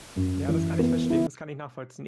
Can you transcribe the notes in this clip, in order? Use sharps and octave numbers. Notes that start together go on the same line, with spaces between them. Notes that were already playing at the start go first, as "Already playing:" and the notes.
F#2
E3
B3
E4